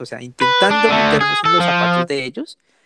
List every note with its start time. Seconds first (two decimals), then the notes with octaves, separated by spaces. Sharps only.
0.42 B4
0.71 D4
0.90 D3 A3
1.21 G#4
1.46 A4
1.60 F3